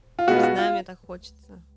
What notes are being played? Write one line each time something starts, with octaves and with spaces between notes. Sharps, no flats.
F4
B2 G#3 B3 F#4
F4
F#4
F4